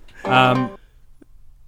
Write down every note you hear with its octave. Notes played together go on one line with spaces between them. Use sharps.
G3 B3 D4
C4 D#4
B3 D4
C4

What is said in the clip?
Um,